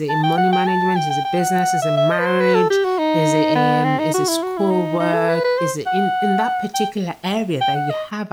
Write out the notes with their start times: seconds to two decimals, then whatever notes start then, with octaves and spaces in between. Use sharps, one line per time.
0.09 A5
0.24 G5
0.38 F#5
0.53 G5
0.67 A5
0.96 G5
1.10 G5
1.25 G5
1.39 F#5
1.82 E5
1.97 E5
2.11 D#5
2.20 B4
2.26 C5
2.41 B4
2.55 A4
2.70 G4
2.84 F#4
2.99 D#4
3.55 B3
3.85 C4
3.99 D#4
4.14 F#4
4.28 E4
4.43 F#4
4.57 E4
4.71 D#4
5.00 D#4
5.14 A4
5.29 B4
5.44 B4
5.58 C5
5.86 F#5
6.74 G5
7.61 G5
7.75 F#5
7.90 D#5